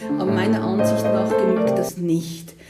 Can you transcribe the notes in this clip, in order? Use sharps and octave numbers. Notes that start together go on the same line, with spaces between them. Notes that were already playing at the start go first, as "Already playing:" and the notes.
Already playing: A3 C5
D3
A2
A3
A3
A2 C5 D#5
A3
C5 D#5
A3
A3 A4 C5
A3
A#4 D5
C3